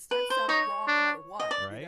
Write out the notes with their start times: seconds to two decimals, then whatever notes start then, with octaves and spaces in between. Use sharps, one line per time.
0.11 B4
0.30 C5
0.49 D#4 C#5
0.88 D4
1.40 D#5
1.51 D5